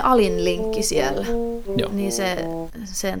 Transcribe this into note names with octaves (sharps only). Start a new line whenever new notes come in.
A4
A3
G2
A#3
G3
A#2
E3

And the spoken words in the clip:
alin linkki siellä. Joo. Niin se, sen